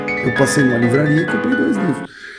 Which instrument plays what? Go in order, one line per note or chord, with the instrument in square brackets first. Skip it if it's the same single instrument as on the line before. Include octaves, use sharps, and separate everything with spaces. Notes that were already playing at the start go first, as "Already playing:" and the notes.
Already playing: [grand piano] D3 G#3 B3
C#7
B6
A6
C#3 G#3 B3 G#6
A6
G#6
A6
A2 F3 B3 B6
B6
A6
G#6
A2 G#3 B3 F#6
F#6
C#3 F3 A3